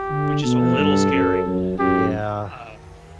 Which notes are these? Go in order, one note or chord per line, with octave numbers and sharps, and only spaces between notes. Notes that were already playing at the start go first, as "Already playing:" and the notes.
Already playing: G4
D3
B2 A4
G2
F#2
F#2
F#2 G4